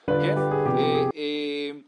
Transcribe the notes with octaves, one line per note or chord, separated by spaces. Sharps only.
D3 G3 D4 F4 B4 D5
G4 B4
G#4
C3 F3 B3 G4
G#4